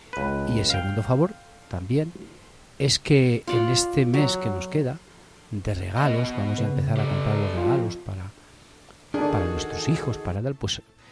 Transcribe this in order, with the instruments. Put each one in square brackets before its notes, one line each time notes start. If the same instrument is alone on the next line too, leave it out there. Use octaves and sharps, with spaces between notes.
[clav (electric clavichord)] C#2 B4
F5 G5
[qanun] F4 D5 F#5
F#3
[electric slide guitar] B3 D#5
[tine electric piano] C#3 B4
[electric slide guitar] G4 A4 D5
[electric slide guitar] F2 [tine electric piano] F4
[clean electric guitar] D#3 [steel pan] D4 [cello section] F#4 A4 [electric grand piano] G#4